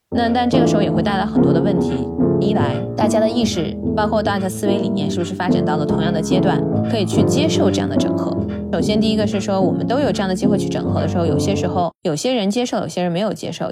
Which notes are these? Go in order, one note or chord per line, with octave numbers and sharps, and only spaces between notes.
F2
E3 A3 D4 F4
D2
C#3 F3 A#3
E2
C#3 F3 A3
A#1
A#2 A3 E4
E1
E2 E3 A3
A2
G3 A#3 E4
G2
D3 F3 A3 D4
C#2
C#3 E3 A3
A1
G2 D3 F3
G2
F3 C#4 E4
E1
D2 C#3 G3
A2
F3 C#4 F4
D2
C#3 F3
G1
F2 D3